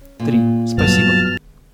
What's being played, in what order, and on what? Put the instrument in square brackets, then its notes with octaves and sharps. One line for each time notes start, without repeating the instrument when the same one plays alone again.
[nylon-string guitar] A#2
[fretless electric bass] G2 F#3 B3 [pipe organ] A5 F6